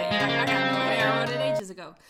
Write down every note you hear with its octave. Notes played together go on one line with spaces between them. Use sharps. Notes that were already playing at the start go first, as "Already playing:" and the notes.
Already playing: F3 D#4
G#3
C#3
A#3
C#3 C4
D#4
C#3
D#4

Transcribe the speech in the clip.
it? You're like, I got no idea. I wrote it ages ago.